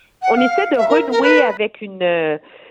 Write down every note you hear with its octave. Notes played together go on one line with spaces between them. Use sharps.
F#5
F#5
F5
E5
A#4
A#4
B4